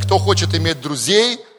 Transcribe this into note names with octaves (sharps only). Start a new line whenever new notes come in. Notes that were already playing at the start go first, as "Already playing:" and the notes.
Already playing: G2